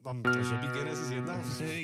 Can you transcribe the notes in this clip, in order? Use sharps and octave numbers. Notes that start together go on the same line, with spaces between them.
B2 F6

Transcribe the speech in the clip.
um, že by Genesis 1? že by